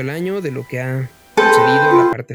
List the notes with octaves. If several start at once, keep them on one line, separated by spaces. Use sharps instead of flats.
C4 A4 B4 C5
F4